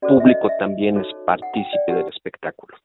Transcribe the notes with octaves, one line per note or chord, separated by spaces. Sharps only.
C#4 F#4 A4 C5 D5
E5
D#5
E5
D#4 F#4 A4 C#5
F#5
F#5
G5
D5
D#4 G4 B4 F#5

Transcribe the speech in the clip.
público también es partícipe del espectáculo.